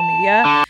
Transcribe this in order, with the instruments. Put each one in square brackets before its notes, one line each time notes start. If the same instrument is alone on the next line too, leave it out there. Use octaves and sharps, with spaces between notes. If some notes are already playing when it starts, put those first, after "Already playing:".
Already playing: [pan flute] A5
[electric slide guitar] D3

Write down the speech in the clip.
media